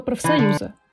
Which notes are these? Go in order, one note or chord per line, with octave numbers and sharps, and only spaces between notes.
E3
D3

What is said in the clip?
профсоюза.